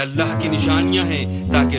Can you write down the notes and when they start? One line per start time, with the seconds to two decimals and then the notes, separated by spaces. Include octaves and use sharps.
0.15 A2
0.37 G#2
0.58 F#2
1.46 E2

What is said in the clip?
اللہ کی نشانیاں ہیں تاکہ